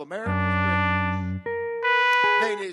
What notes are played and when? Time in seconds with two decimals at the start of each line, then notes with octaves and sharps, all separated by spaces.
0.26 F#2 D4
1.46 A#4
1.84 B4
2.24 G#4